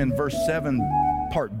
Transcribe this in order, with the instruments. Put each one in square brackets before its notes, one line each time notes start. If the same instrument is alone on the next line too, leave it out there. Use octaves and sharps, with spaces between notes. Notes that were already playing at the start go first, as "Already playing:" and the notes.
Already playing: [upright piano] D2 B3
[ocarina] C#5
[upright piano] B3 [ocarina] E5
[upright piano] D2 [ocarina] F#5
[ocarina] G#5
F#5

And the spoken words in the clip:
in verse 7, part